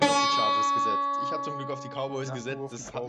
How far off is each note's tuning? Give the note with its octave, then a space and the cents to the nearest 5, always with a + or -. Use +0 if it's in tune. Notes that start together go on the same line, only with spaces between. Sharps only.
C#4 +25